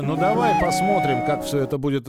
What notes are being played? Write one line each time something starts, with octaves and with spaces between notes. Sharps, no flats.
C#3
D#3 F#5
F#3
D#3 G#5
D#5
C#4 F#5
D#4
D#4
C#4